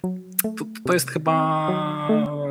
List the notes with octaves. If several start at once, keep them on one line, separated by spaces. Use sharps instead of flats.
F#3
A3
C3
C4
F#3
A3